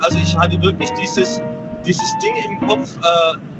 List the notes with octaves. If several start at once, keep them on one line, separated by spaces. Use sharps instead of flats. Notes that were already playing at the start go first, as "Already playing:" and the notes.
F#2 E3 D#4
D#4 A#4 B4 F#5 A#5
A#3 A#4 D#5
A5
C4 D#4 E4 C#5 F5